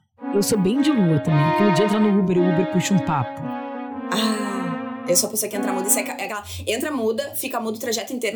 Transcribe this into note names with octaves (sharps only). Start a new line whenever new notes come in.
B3 C#4
C#4 D#4
D#4 F4
C#4 D#4
C#4 D#4
B3 C#4
A#3 C4
B3 C#4